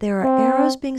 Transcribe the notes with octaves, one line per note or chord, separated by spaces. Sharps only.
C4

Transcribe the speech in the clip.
there are arrows being